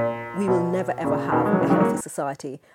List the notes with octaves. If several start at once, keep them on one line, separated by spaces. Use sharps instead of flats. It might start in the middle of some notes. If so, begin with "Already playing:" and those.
Already playing: A#2
B2
A#2 C#3
B2 D#3
G#3
F#3
C#3 E3
D#3 F#3
F#3 A#3